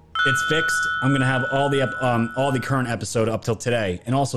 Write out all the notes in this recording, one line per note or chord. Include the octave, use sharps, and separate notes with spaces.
E6 F#6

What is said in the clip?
It's fixed. I'm gonna have all the um, all the current episode up till today and also